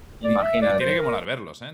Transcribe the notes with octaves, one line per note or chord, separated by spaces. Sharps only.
D5
E5
D5
C5
A#4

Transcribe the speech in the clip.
Imagínate. Y, tiene que molar verlos, ¿eh?